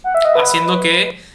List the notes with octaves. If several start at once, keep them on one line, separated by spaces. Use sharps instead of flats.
F#5
E5
D#5
B4
B4